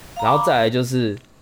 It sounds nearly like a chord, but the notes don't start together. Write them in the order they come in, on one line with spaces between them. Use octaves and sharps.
F5 A#5 B5 D6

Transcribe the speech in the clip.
然后再来就是